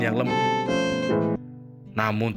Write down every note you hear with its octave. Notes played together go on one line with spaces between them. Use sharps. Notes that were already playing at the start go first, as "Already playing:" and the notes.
Already playing: F#3 A#3 D#4 F#4
B2 G3 C4 A4
F3 A3 C#4 C5
A2 E3 G#3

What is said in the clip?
yang lembut, namun